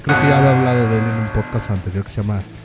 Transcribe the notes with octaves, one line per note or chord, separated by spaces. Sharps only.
G1 B2 F#5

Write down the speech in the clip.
Creo que ya había hablado de él en un podcast anterior que se llama